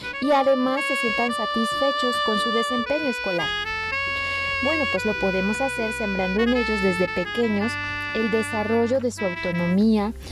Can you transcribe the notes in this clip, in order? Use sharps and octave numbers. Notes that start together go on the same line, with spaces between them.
B4
C#5
D5
C#5
D5
B4
G#4
A4
C#5
B4
F#4
G#4
A4
A4
G#4
E4
D4
E4
E4
E4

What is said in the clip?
y además se sientan satisfechos con su desempeño escolar? Bueno, pues lo podemos hacer sembrando en ellos desde pequeños el desarrollo de su autonomía,